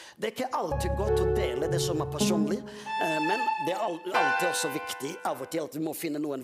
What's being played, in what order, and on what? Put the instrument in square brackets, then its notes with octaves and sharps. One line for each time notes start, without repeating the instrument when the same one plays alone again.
[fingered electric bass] C#2 G#2 [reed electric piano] C#5 G#5
[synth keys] F#4 A4
[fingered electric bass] D#1 C#3
[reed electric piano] G#3 [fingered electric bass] C4
[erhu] A5
[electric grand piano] B4 F5 G5 A5 C6 F#6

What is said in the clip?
det er ikke alltid godt å dele det som er personlig. eh, Men det er alltid også viktig av og til at vi må finne noen